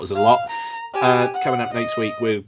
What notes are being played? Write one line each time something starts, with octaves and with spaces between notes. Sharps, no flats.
F5
A#5
G4 G#5
F#5
D#5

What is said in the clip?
was a lot. Uh, coming up next week, we're